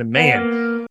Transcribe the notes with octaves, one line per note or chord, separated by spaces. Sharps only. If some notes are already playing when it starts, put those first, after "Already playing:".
B3
A#3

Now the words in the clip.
And man,